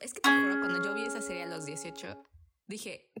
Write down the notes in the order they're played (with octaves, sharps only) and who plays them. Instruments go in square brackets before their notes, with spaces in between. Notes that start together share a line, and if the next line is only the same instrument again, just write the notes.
[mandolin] C#4 G#4